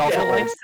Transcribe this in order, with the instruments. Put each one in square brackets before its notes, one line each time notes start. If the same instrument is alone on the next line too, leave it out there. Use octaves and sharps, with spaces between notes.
[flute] A#4